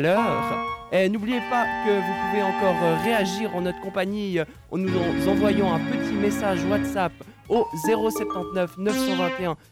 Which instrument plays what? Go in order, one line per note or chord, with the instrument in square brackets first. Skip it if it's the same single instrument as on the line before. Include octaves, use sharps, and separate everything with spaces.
[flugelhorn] A#3 [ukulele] G5 G#5 A#5 [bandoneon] C#6
[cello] A#3 G4 [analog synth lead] D5 [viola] A5
[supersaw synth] D#2 A2 C#4 G#6 A#6 D7
[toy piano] A#5
D#4
G#4
D6
[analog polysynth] C4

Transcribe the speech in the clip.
l'heure. Et n'oubliez pas que vous pouvez encore euh, réagir en notre compagnie euh, en nous envoyant un petit message WhatsApp au 079 921